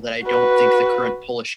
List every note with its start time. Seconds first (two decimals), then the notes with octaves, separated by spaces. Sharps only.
0.25 F#4 B4